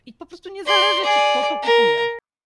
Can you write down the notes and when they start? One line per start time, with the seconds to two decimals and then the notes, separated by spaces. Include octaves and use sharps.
0.66 D5 C6
1.02 G#4 D5
1.62 A#4